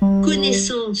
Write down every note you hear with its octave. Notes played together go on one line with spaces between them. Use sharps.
G3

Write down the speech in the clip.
connaissance